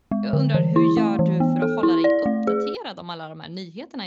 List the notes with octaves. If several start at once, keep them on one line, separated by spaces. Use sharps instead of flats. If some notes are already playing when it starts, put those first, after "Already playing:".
G#3
D3
E3
E4
A3
E3
B3
A4
E4
D5
A3
G#4